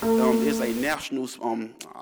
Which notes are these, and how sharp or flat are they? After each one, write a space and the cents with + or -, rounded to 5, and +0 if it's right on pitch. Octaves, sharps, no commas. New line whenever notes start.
A3 +45 A#4 -40